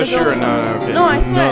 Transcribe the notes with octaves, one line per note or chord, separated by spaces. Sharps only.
F4
E4
F3 C#4 D#4
E2 D4 E4
C#3 D#4 F4
G#3 F4 G4
C4 F4 G4
B2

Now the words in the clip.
no, the girl's sure, from. no, no, okay. no, I swear.